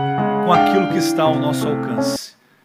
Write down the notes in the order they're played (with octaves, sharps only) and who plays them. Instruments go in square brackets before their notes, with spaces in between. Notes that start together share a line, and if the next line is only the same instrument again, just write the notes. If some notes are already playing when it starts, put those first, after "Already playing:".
Already playing: [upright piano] C#3 F#5
G#3
D4 F5 G5
E3
C3
A3
C#4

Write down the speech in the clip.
com aquilo que está ao nosso alcance.